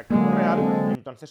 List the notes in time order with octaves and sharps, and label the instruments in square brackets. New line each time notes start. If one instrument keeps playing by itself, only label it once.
[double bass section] D3 G#3 [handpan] F#3 A#3
[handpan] C4 A4